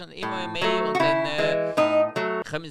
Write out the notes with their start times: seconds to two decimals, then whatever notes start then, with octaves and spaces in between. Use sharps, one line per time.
0.23 A2
0.61 F#3 A3
0.95 F#4
0.99 C#3 E4
1.38 E3 G#3
1.77 A2 D#4
2.16 F#3 A3